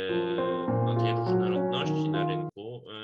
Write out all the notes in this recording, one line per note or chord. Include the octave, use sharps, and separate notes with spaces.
F3
C4
A#2
F4
F#3
C#4
D#3
F4